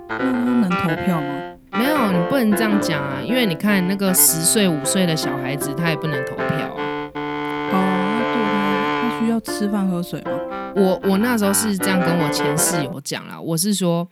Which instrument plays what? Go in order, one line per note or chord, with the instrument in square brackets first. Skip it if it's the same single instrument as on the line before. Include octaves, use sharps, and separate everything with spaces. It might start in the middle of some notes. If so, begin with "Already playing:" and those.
Already playing: [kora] F4 G4
[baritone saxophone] A2
[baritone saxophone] B2 [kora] C4 E4
[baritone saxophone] A2
B2
G3
E3
F3
[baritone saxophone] G3 [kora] D4
[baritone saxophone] F3 [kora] C4
[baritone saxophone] G3 [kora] B3 D4
[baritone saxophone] F3 [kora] A3 B3 C4
[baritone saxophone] E3 [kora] F4
[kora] E4
[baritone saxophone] A2 [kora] D4
[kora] C4 E4
[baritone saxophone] G2
G2
E3
D3
C3
D3
C3
[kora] C4 E4
D4 F4
E4 G4
C5
G4 B4
D5
A4 C5
[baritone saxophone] C3 [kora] A4 C5
[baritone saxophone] D3
D3
[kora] C5
D5
C5 E5
C5 E5
A4 C5
B4
A4 C5
D4 F4
[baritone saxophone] F3 [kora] C4 E4
[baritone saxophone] G3
F3
G2
A2
G2
G2
[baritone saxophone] B2 [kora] D4
[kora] C4
[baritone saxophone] C3
[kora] B3 D4
[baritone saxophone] D3 [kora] D4
[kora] C4
[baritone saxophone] D3 [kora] B3
[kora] A3 C4
[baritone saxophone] F3 [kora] G3 B3
[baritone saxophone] E3
F3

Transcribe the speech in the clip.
那他能投票吗？没有，你不能这样讲啊，因为你看那个十岁、五岁的小孩子，他也不能投票啊。哦，那堕胎是他需要吃饭喝水吗？我我那时候是这样跟我前室友讲啦，我是说